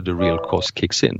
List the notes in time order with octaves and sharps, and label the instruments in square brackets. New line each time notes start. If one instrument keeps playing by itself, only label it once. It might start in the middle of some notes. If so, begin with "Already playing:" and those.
[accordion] E3 D5
A2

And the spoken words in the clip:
the real cost kicks in.